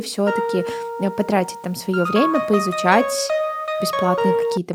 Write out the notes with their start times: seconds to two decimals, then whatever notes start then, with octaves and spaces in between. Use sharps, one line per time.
0.27 A#4 A#5
1.94 F6
2.05 D#6
2.16 C#5 C#6
2.35 D#5 D#6
2.53 D#5 D#6
2.72 D#5 D#6
2.92 C#5 C#6
3.29 D#5 D#6
3.68 D#5 D#6
3.93 C#5 C#6
4.18 A#4 A#5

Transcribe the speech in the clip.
все таки э, потратить там свое время, поизучать бесплатные какие-то